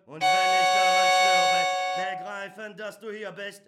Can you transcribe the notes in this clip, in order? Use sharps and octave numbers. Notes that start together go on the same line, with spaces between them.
C#5 F#5